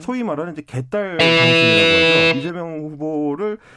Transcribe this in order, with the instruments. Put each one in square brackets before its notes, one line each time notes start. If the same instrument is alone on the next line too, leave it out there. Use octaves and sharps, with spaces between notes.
[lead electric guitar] B4 E5